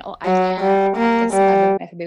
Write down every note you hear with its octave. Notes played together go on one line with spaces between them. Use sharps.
F#3
G3
A#3
G3